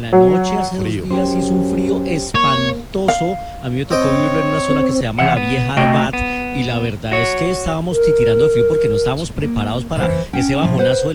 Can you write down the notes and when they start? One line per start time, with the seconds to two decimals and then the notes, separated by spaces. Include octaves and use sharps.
0.13 F#3
1.11 F#2 C#4 G4 C5
2.35 A#3 C#5
3.08 F5
3.91 C4 C#5 D#5 G5
4.70 C4
5.19 C3 E3 E5 F#5
5.37 B3
5.77 C3 A3 F#4 D#5 G5
6.13 B3
7.12 F#4 C#5
7.92 A#4
9.42 A#3
10.00 E3 C5
10.33 C#4 F#5 G5
10.62 A2 F3
10.77 B4 C5 F#5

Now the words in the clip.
la noche hace Frío. dos días hizo un frío espantoso. A mí me tocó vivirlo en una zona que se llama la Vieja Arbat y la verdad es que estábamos titirando de frío porque no estábamos preparados para ese bajonazo de